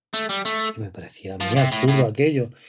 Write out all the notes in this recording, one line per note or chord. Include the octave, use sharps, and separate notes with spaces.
A3
G3
A3
F3
C3
A2
A2